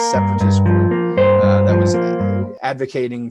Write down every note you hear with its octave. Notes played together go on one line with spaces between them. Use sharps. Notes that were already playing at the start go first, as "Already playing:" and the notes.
Already playing: A#3 A#4
G2
G2
F3
A#3
G2 C5
G2
F3
A#3
G2